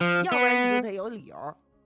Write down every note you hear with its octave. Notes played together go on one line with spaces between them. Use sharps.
F3
B3